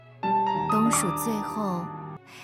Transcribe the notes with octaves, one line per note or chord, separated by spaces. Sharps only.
G3 A5
A#5
D#2
D#6
D4
D6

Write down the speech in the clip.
冬鼠最后，